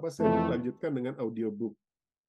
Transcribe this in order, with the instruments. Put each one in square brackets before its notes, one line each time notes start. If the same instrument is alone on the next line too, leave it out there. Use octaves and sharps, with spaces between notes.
[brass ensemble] F2 E3 A3